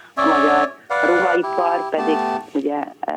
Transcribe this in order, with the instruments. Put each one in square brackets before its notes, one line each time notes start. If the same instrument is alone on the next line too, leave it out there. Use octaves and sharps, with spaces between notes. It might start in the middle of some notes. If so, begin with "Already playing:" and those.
[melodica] C#4 C#5 D5 E5
B4 D5 F5 F#5
E4 G4
A3 B3 G4 A5